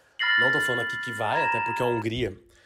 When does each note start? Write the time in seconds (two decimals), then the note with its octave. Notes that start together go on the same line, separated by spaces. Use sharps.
0.19 B5 F6 A6 A#6 C7 F#7
1.33 A#5 B5 G#6 A#6 E7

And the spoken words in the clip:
Não estou falando aqui que vai, até porque a Hungria,